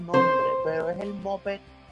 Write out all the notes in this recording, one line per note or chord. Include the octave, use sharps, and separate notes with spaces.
C5